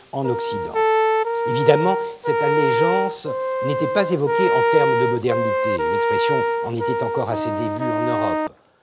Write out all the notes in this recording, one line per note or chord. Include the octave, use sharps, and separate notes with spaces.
A#4
A4
A#4
A#4
C5
A#4
C5
A#4
A#4
D#4
D#4